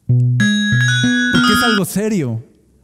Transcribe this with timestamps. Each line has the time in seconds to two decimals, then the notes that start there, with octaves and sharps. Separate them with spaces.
0.09 B2
0.40 G#3 G#6
0.72 B2
0.81 G#6
0.88 F#6
1.03 B3
1.35 B3 F6
1.44 D#6
1.52 F6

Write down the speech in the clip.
Porque es algo serio.